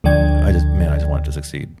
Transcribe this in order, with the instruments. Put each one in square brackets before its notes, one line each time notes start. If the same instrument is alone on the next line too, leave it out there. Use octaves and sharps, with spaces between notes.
[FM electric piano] D2 D3 F3 D5 G5 G#6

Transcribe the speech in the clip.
I just man, I just want it to succeed.